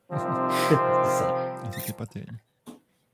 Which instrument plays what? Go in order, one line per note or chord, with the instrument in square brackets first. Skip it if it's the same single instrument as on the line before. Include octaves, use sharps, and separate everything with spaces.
[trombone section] C3 D#3 F3 G3 C4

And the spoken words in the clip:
c'est ça. C'était pas terrible.